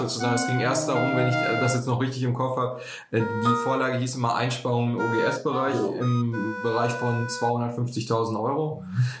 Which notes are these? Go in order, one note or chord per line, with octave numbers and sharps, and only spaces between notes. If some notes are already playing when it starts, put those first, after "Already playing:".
C4 F#5
D#3
F5
F5
A#4
D#6
A#4
B3
D#6
B4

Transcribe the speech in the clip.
kurz zusammen. Es ging erst darum, wenn ich das jetzt noch richtig im Kopf habe, äh, die Vorlage hieß immer Einsparungen im OGS-Bereich genau. im Bereich von 250.000 Euro,